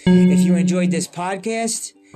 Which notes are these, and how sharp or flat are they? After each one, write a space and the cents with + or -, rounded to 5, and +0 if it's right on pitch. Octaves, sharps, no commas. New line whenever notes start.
F#3 -30